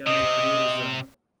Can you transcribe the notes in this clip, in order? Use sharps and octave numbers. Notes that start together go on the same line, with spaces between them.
C3 D#5